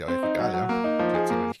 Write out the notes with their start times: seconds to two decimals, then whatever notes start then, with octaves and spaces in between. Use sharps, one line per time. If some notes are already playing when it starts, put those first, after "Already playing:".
0.08 C4
0.23 D#4
0.38 F#3
0.54 F#3
0.69 A#3
0.84 D#4
0.99 F3
1.14 G#4
1.30 A#3